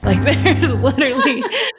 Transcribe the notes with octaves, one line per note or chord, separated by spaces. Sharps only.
D2 G2 B3 C4